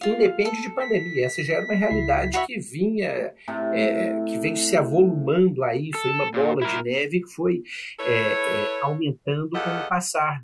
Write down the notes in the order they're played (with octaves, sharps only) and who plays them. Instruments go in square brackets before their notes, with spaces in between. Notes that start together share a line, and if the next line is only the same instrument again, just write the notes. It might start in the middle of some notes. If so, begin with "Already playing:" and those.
[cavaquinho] F4 F5
A4
[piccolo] B6
[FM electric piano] C#2 E4 C7
[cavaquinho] F#4 C#5 E5 [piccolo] B5
[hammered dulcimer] A2 C3 C4
[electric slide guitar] A4
A#2
E4 A#4
[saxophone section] E4 A4 B4 C#5
E2 G4 A4 D#5 F5 F#5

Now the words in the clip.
independe de pandemia. Essa já era uma realidade que vinha, é, que veio se avolumando aí, foi uma bola de neve que foi é, é, aumentando com o passar